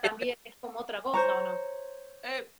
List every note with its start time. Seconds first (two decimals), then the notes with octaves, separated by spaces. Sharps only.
1.14 C5 C#5 A#5